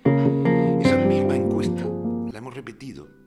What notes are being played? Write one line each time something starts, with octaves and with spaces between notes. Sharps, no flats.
C#3 A#3
C#3
F3 A#3
F3
G2 C4
G3
F4
A#3
F3
G#4
A#3